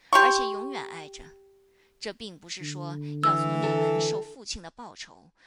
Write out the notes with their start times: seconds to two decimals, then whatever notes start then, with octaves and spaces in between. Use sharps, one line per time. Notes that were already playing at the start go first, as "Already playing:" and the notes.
0.13 G4 C6 C#6
2.61 D3
3.24 E3 E6
3.64 A4